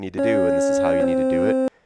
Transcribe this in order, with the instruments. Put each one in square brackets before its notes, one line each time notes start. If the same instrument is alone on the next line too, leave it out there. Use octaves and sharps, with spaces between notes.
[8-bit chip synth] C#4 C#5
C4 C5